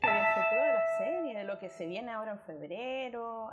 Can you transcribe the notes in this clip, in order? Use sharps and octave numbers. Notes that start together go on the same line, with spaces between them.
E5 A5